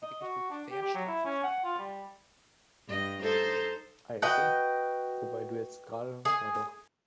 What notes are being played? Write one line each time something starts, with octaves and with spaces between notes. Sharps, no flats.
D#5
F#4
D4
G4
G4
F#3
E4
C#4
F#5
F4
G3
G2 D#5
D#4 A4 C5
F#4 B4 D#5 G5
G#4